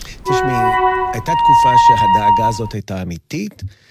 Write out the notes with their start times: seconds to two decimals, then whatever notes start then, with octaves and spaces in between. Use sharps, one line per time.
0.25 F#4 B5
1.28 A#5